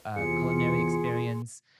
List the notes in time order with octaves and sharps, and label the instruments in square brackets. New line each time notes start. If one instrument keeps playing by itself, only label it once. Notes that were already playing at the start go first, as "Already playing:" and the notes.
[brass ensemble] E2 C3 [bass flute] F4 [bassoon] G#4 [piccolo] C#7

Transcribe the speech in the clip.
uh, culinary experience.